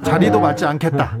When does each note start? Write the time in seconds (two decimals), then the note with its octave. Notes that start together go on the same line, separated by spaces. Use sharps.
0.06 F#2
0.12 D#3
0.17 F#3
0.23 G#2